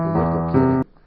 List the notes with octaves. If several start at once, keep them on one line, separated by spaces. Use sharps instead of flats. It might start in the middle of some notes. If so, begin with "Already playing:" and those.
Already playing: E3
E2
C3